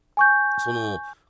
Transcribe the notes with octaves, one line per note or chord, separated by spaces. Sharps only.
G#5 C#6 G6